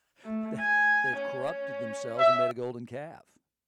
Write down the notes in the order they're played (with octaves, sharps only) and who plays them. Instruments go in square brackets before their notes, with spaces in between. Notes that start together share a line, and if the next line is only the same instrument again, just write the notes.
[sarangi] A3
G#5
C#4
[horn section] E5